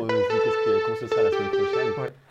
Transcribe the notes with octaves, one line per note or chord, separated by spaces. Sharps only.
B4
A4
A4
G4
G4
A4